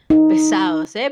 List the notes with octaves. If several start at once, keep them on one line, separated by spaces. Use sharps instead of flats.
D#4